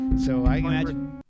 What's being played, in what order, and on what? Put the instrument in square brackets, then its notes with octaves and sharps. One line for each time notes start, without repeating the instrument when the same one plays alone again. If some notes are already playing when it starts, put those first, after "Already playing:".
Already playing: [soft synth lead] C4
[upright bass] C#3
D3
[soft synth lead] C4
C#4